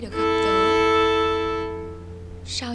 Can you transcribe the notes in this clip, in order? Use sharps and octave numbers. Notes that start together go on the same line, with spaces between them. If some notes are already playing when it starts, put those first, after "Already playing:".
E4 A4